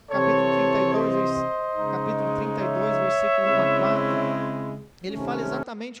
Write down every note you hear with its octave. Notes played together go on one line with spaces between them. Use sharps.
C3 E3 C4 A4 C#5
C5 D#5
C#3 G#3 D#4
C#5 E5
C#3 G#3 C4 E4
C3 D#3 A3 C#4